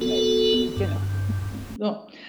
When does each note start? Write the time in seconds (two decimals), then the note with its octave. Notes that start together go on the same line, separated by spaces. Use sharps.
0.01 B3 F#4 A4
0.77 G2